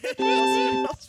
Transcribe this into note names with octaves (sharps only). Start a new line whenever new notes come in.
C4 G4 A5